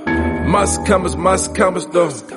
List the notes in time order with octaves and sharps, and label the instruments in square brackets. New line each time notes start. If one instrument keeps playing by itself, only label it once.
[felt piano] D#1 E2 E4 A5 G#6 C#7